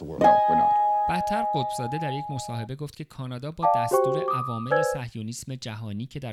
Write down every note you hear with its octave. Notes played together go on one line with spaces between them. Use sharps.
D#5 G#5
D5 F5 G5 A5 D6
F#4 G4 C5 G5 C#6
D6 D#6
B4 C5 D5 G#5 E6 G#6